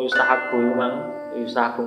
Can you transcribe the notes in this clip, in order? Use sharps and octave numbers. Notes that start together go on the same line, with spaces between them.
D4 F#6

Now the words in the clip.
yustahabu mang yustahabu